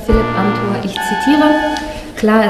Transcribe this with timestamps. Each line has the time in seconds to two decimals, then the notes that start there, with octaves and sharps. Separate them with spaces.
0.09 A#2 D4
0.97 F#5 G#5 A5